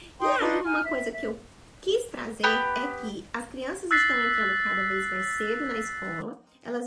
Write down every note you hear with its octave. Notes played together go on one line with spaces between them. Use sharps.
D#4 G5 C6 D#6
D4 D#4 F4 B4
G#5 F6
E5
E5
B3 G4
E6 F#6 A6 B6 C7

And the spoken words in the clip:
E aí, uma coisa que eu quis trazer é que as crianças estão entrando cada vez mais cedo na escola, elas